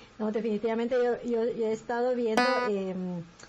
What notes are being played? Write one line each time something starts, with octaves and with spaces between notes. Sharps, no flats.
B3